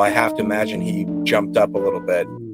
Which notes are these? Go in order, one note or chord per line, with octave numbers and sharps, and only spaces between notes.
D#4
A3
F3
D4
B4